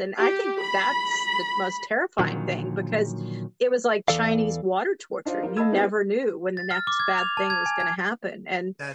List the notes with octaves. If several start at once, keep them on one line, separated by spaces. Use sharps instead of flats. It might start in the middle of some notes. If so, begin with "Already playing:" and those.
G4
B5
A#2 D3 D#3 F3 F#3
E2 G2 E3 A4 D5 F5
D4 D#4 F4 C5
G3 F4 A#4
D#5 F5 A5 B5 E6 G#6
G3 G#3 B3 C4 D#4 E4
A6
F6
D6
G#6
F7
A5
G#6
G#5
G#6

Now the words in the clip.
And I think that's the most terrifying thing because it was like Chinese water torture. You never knew when the next bad thing was going to happen, and